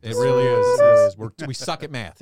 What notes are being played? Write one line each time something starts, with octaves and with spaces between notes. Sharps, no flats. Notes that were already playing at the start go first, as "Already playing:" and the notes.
B4
D5